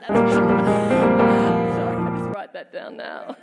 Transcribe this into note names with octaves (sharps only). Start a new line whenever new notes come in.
G#3
A#2 G3 A#3
G3 A#3
F3
G3 A#3
A#2 G#3
F3 C4
G3 A#3
A#2 G3 A#3
F3
A#2
F3